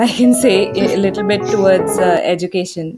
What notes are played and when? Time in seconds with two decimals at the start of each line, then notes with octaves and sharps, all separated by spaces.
0.09 E1
0.23 E1 D#5
0.34 E5
0.40 D#2 B4 D#5
0.54 C#2 A4 C#5
0.71 B2
0.77 G#4
0.85 F#3 F#4 A4
1.02 C#2
1.17 G#3 G#4
1.32 B2
1.40 F#4
1.48 C#2 G#4
1.63 C#2
1.79 C#2 A4
1.89 G#4
1.94 F#3 F#4 A4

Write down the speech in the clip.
I can say, a a little bit towards uh, education.